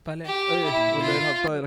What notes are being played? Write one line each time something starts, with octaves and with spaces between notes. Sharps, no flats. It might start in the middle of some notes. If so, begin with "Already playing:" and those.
G4
E4
F4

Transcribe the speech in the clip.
باليه. إيه يعني ولا يلعب طايرة